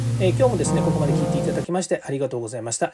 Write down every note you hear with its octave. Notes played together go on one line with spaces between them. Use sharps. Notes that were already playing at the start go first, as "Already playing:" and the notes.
Already playing: C2 A#2
D#3 F3
C#2 C3 D#3 F3